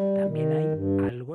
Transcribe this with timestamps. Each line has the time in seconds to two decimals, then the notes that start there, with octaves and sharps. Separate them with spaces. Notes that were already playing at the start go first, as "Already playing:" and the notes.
Already playing: G3
0.26 D#3
0.72 G2